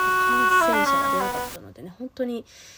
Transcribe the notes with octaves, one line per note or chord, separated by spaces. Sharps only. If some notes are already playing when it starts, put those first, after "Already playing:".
Already playing: F#4
F#4
E4
D4
C#4
C#4
B3
B3